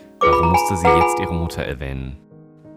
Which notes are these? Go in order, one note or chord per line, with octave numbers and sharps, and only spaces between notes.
F4 G#4 B4 D6
B5
A#5
G#5 B5
F4 G#4 B4 F#5 A#5
G#5 B5